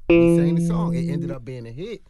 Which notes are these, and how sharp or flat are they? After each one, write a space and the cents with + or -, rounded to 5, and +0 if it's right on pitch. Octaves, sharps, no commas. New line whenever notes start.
E3 +45